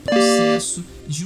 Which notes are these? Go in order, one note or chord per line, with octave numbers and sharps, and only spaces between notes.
A#3 G4 D5